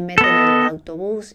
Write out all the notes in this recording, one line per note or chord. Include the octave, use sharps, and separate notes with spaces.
B3 A4 D#5